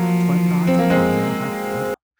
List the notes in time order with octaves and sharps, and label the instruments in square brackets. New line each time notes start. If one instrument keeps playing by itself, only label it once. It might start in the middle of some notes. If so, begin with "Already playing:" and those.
Already playing: [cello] F3 [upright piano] F#3 A#3
[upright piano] C4
A#3
G#3 C4